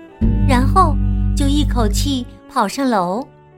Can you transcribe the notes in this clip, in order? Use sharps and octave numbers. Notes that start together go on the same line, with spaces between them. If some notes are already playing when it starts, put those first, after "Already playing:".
G#1 G2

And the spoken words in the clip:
然后就一口气跑上楼，